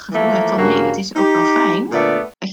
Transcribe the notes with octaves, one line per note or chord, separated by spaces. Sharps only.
E3 F3 A3 A#3
G2 C#3 A#3 F#4
D#4 G4
A#2 D3 A3 B3 D5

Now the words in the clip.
gevoel hebt van hé, hey, dit is ook wel fijn dat